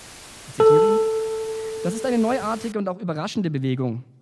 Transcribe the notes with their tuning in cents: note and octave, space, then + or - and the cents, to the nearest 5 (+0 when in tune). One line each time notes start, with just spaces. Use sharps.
A4 +5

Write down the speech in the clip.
Ich zitiere ihn. Das ist eine neuartige und auch überraschende Bewegung,